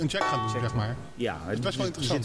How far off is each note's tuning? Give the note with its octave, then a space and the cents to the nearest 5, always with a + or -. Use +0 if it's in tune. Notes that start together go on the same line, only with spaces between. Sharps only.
F#4 +30 A4 +0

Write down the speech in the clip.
een check gaan doen, zeg maar. Ja, het, best wel er- er interessant.